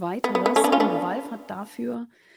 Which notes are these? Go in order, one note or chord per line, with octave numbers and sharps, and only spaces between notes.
B3
B3
B3
A3 C#4
B3 D4
C#4 F4
B3 D4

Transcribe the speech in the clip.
weiteres und Valve hat dafür